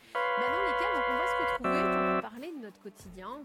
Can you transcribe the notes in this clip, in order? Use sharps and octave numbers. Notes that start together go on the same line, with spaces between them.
B4 C#5 F5 B5 C6
F#3 C4 D5 E5 E6